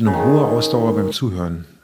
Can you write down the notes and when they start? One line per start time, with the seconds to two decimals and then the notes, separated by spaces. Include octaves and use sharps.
0.07 C#3
0.13 D#3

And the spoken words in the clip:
eine hohe Ausdauer beim Zuhören